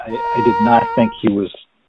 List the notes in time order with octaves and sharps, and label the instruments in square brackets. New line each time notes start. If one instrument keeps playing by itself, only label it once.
[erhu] A#4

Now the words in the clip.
I, I did not think he was.